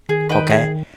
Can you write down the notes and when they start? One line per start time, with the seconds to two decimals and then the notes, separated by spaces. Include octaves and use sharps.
0.09 D#3 G#4
0.29 D#3 B4 D#5 G5
0.50 G#4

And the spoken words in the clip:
okay?